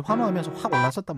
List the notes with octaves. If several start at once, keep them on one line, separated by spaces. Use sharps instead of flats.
D#3 F#3 E4
G5 B5